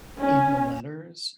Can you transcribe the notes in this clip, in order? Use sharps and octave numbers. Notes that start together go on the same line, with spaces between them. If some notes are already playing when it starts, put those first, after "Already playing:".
C#4